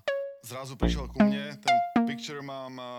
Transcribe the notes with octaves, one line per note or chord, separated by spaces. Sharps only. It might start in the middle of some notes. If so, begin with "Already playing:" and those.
C#5
A#1
G#3
F5
A#3